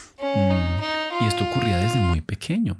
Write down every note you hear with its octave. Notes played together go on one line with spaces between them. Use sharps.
C#4
D#4
D#4
F4